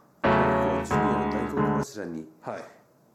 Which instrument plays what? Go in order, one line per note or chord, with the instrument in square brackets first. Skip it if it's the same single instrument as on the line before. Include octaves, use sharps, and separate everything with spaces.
[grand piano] E2 C#3 F#3 A3 C#4
D2 D3 G#3
D2 D3 G#3